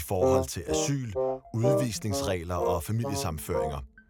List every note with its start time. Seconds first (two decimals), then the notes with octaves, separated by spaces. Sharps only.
0.21 C3
0.68 D#3 G3
1.15 C3
1.63 D#3 G3
2.10 C#3
2.57 F3 A#3
3.04 C#3
3.52 F3 A#3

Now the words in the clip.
forhold til asyl, udvisningsregler og familiesamføringer.